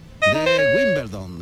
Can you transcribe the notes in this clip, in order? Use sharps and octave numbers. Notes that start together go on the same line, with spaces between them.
D#5
D#4
C5
C#5